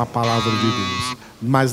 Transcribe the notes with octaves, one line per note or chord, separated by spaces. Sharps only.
B2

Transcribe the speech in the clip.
a palavra de Deus, mas